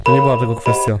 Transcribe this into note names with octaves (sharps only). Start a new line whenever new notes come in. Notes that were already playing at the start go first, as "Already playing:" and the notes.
A#4 C#5 F5 B5
G4 C5 D#5 F#5 B5